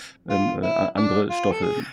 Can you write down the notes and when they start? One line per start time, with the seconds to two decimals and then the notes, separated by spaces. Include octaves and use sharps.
0.30 F4
0.63 E4
0.97 D4
1.30 F4
1.51 A4
1.63 G#4